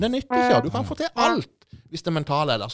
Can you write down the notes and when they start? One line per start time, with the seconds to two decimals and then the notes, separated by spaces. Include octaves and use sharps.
0.31 B3
1.17 A#3